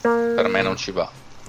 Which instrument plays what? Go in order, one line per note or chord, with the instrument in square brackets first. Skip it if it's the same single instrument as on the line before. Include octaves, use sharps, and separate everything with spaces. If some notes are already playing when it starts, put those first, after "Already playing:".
[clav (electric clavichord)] A#3